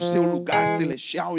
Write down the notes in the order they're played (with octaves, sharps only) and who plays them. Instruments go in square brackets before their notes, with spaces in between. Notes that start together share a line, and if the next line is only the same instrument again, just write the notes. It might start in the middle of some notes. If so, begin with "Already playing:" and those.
Already playing: [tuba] F3
[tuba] E3 [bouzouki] G#3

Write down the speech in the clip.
seu lugar celestial